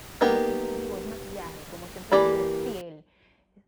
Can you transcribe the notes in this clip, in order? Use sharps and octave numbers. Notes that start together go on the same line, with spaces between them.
A#3 B3 D#4 G4 A#4
E3 A#3 G4 D5 B5